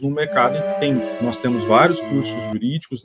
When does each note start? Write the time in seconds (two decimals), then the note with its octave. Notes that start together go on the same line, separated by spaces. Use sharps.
0.25 G3 G#3 D5 G5
0.88 E4 C#5
1.48 F4
1.97 A2 E5 C6 C7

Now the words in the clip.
num mercado em que tem, nós temos vários cursos jurídicos,